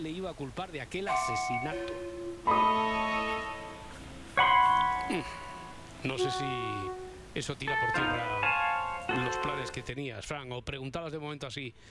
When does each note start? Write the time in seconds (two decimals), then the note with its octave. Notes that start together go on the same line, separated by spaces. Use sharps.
1.08 E5 F#5 C6 D6
1.72 F4 C#5
2.47 A3 A4 C#5 D#5 B5 D#6
4.37 C#5 F#5 B5 C6
6.17 F#4
7.68 A4
7.94 B3 D#4 F4 C5
8.15 B4
8.43 C5 C#5 F5 G#5 A5
9.09 F#4 A4 C5